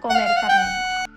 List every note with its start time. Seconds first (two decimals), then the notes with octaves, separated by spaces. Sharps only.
0.10 F#5
0.15 F5
0.26 F5
0.37 F#5
0.49 G5
0.58 F#5